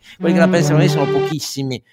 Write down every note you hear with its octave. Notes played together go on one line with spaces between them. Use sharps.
F#3
D3
G4